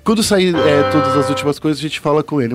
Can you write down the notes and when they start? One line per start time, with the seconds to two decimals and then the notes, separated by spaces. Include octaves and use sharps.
0.54 G2 C4 C5 G7